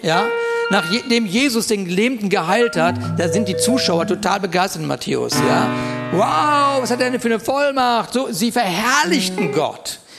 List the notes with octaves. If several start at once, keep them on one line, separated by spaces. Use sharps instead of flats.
A#4
F6
A#4
D#5
F6
B3
G#2
E3
B4
D#5
B4
E5
F3
G#3
B2 D3
F#3
G4 G#4